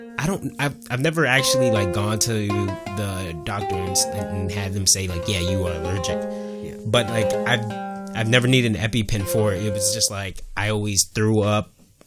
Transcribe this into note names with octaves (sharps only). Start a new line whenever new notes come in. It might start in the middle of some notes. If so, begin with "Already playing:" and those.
Already playing: A#3
C4
F4
F4
E4
F4
G4
F4
C4
A#3
G#3
F3
E3
F3
G3
G3
C#4
C4
G#3
G3
F3
G3
G#3
G3
F3
E3
F3